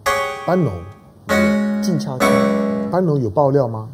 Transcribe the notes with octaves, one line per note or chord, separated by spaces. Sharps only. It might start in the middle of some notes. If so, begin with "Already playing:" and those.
G4 G#4 C#5 F#5 G5
G#3 C#4 F#4 F#5
C#2 F#2 E4 F#5 C#6 D6